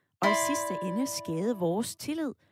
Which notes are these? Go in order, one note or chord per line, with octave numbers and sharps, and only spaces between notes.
E4 D5 C6